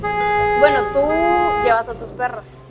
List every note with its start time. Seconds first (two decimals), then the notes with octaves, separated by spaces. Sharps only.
0.03 G#4
1.09 G#4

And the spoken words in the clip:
bueno, tú llevas a tus perros.